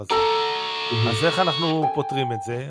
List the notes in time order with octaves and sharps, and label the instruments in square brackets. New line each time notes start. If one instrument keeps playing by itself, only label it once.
[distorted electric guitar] F#4 D5 [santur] A4 A#5
[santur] G5 G#5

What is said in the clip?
הזה. אז איך אנחנו פותרים את זה,